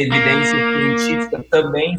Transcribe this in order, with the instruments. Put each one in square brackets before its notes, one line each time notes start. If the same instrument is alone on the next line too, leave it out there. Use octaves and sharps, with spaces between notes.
[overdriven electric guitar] A#3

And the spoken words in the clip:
evidência científica também